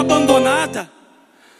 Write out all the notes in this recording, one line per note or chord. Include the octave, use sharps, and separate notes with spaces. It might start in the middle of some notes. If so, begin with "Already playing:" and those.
Already playing: F2 C3 F3
D#4 G4
G4 C5